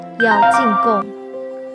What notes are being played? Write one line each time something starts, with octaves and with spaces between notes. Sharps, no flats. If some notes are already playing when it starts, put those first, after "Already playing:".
G6
A#5
F5
D6